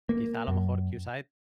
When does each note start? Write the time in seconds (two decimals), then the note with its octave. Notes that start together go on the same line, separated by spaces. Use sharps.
0.09 A#3
0.48 F#2